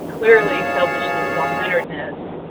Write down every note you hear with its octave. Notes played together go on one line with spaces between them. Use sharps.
G2 G#3 G#4 C#5 F5 A5